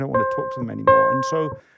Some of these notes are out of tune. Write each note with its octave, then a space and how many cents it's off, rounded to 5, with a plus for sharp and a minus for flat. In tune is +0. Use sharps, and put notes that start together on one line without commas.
C5 +15
C5 +30